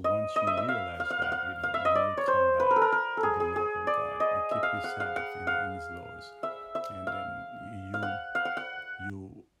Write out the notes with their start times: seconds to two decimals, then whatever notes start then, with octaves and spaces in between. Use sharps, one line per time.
0.04 D#5
0.36 D#5
0.47 E5
0.57 E5
0.68 F5
1.00 F5
1.10 F5
1.22 F#5
1.32 F5
1.63 F5
1.74 E5
1.85 D#5
1.95 D5
2.17 C#5
2.28 C5
2.60 B4
2.71 A#4
2.76 A4
2.81 A#4
2.92 A#4
3.17 A4
3.23 G#4
3.40 G#4
3.56 G#4
3.87 D5
4.20 D#5
4.51 E5
4.63 F5
4.84 F#5
5.00 F5
5.16 F#5
5.47 F5
6.43 E5
6.75 E5
7.07 F5
7.94 F5
8.03 F#5
8.35 F5
8.45 F#5
8.57 F#5